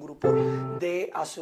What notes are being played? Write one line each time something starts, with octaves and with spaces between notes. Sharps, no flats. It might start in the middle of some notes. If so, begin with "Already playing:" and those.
C3 A4